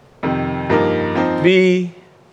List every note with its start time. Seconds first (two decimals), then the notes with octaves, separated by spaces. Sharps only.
0.23 F2 C3 D#3
0.70 G2 F3 A#3 D#4 A#4
1.15 F3 C4 D#4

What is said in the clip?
Be